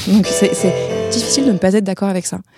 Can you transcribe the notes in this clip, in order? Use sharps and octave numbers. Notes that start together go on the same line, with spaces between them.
E2 E3 G3 D5
F2 C3 E3 G3
G2 F3 A3
F2 E3 A#3 D4